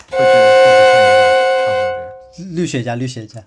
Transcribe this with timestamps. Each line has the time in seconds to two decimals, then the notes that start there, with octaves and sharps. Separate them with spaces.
0.15 C5 F#5